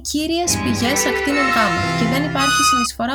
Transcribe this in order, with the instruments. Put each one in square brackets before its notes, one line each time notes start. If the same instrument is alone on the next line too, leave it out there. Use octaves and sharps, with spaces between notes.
[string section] E2 G2 G#3
G4 A4 B4
[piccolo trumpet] F4 [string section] E6 A#6 C#7
[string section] C3 E3
[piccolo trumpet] D#6 [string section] F#6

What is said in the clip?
κύριες πηγές ακτίνων γ και δεν υπάρχει συνεισφορά